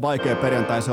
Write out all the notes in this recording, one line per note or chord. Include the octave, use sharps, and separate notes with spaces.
F2 G#2 D#3 F3 C5 D5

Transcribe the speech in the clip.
vaikea perjantai, se